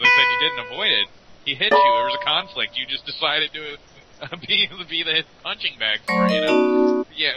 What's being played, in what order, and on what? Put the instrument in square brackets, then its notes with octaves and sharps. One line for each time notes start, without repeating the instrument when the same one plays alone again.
[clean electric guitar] B4
[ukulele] D5 B5
[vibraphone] F#3 A3 C5 D5 C6 C#6
D#4 A#4 D#5
B3 C#4 D#4 F#4 D5 A5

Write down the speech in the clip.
I said you didn't avoid it. He hit you. There was a conflict. You just decided to uh, be be the punching bag for it. You know. Yeah.